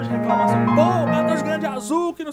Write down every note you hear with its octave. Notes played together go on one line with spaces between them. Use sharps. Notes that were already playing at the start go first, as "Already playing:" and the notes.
Already playing: A#2
G#3
G#3 F5 A#5
A#2
A#2 G#5 C6
A#2
F3 D#5
G#3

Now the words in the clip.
de reclamação. Pô, o Galo tá jogando de azul, que não